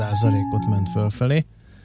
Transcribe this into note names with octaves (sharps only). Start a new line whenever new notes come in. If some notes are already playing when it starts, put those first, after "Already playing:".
Already playing: A#2 A5
G#5
C#4
F3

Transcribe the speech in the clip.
ot ment fölfelé.